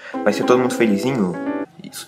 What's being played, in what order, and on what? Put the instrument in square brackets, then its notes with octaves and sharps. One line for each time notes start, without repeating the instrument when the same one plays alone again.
[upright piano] C4 [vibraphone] E4 G#4 B4
[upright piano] C#4
C4
B3
[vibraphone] E4 G4 B4 E5
[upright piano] C#4
D4